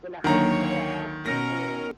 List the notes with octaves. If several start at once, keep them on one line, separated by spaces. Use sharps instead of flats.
D2 D3 D#3 F#3 A#3 C#5 A#5
B2 C#4 A#4 A#6